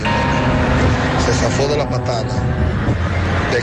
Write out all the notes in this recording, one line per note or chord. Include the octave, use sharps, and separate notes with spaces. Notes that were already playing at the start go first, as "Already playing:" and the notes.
B2 C4 C#5 D#5 A#5